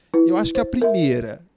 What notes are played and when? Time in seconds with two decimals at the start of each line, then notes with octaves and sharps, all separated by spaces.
0.14 E4 B4
0.55 C5
0.82 A#4 E5